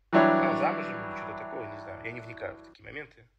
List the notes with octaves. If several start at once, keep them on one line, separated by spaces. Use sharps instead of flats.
E3 F#3 G3 D4 E4 C#5